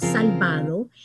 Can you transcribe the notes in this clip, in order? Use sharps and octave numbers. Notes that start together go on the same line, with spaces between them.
C#3 F3 C4 F4 A#4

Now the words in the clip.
salvado